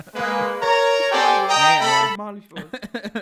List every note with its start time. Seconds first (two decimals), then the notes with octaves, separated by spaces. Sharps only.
0.14 G#3 A#3 B4
0.61 A#4 C#5 A#5
1.11 G4 A4 C5 D5 G5 G#5
1.48 D#5 G5 A#5
1.80 A4 B5